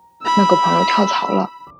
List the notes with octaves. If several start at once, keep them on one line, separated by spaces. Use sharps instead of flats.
B5 E6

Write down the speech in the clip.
那个朋友跳槽了，